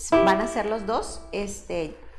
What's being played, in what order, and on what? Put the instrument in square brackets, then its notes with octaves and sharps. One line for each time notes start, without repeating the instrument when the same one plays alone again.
[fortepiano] E4 G4